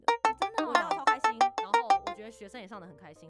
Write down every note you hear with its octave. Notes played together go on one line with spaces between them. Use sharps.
A#4
A4
G4
D#4
F4
G4
A4
A4
G4
A4
A#4
G4
F4